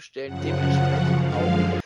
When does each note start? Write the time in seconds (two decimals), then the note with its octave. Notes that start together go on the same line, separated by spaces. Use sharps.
0.24 F#2 C#3 F3 F#5
1.17 F#2 D3 F3 G#3 F5